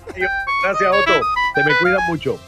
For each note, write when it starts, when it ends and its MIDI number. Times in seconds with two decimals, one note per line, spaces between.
0.22 0.42 79
0.48 0.66 85
0.74 0.90 75
0.93 1.06 73
1.06 1.17 64
1.22 1.32 87
1.36 1.49 83
1.56 1.69 79
1.69 1.82 71
1.85 1.96 77
1.98 2.09 80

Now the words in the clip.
Gracias, Otto. Te me cuidan mucho.